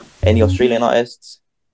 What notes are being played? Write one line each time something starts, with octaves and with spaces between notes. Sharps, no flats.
F#2
C#4
A#3